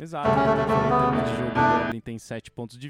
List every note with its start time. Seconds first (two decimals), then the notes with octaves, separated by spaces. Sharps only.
0.24 E1 D2 C#3 G3 A3
0.36 C#4
0.46 A3
0.57 A3
0.68 E1 D2 C#3 G3 A3
0.90 B3
1.12 E2 B2 A3 E4
1.55 E2 B2 A3 D4 E4